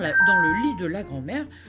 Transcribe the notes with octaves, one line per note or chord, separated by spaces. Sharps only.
A#6
G6
A#5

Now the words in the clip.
dans, le lit de la grand-mère,